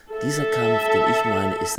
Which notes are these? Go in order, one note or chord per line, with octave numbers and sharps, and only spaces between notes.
A4 E5